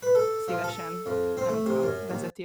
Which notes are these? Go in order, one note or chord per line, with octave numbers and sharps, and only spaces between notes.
B4
A4
F3
A4
F2
C4
A3
C3
F#2
D#2